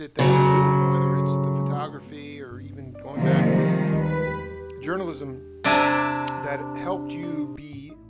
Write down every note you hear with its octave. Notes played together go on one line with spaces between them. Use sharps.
C#3 F#3
C3 D#3 F3 A#3 C4
D#3 F3 G3 G#3
B4
C3 D4 D5 E5 G#5 A#5